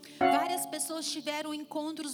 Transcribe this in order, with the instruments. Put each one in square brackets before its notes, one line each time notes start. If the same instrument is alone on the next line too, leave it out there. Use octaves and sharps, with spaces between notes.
[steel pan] C#4 F#4 F5 F#5